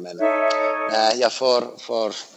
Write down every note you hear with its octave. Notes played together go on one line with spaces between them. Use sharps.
D#4 A4 C#5 E5
E5